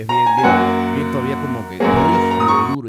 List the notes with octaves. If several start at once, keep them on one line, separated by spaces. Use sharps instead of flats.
A#5
G#5
G#5
F#2 F#3 A#3 F#5
F#2 F#3 A#3 G#4
A#4
A#4
A#5
D#6
C#6